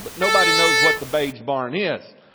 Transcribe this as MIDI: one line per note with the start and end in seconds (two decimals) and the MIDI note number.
0.22 0.93 69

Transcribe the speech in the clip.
But nobody knows what the beige barn is.